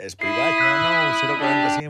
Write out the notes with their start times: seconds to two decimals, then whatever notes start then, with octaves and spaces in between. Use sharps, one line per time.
0.21 E4 D#6 C7
0.58 E6 F#6 B6
1.38 D4 G4